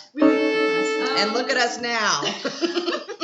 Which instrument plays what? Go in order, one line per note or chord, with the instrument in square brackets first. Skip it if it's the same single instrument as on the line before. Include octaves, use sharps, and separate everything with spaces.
[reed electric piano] C#4 D#4 C#5 [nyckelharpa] A4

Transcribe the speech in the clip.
really great class. Um, and look at us now.